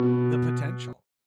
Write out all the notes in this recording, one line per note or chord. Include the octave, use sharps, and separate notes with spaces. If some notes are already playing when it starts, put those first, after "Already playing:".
Already playing: B2